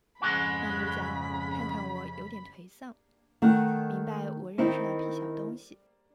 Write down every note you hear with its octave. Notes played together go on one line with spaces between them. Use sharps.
F2 G#2 C#3 G#3 F#4 B5
D#3 A3 F#5
D#3 C4 D#4 E4